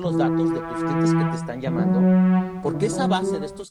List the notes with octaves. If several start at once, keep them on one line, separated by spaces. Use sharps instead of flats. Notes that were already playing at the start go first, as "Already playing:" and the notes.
E3
E3
F#3
E3
D3
E3
F#3
G3